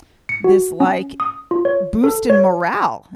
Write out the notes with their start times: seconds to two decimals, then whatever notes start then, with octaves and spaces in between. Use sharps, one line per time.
0.29 C#7
0.44 F#4
0.80 C#4
1.20 D#6
1.51 F4
1.65 C#5
2.04 A4
2.30 C#5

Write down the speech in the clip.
this like boost in morale.